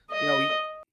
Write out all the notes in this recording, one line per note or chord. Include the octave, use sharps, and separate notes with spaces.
D#5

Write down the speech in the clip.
You know, he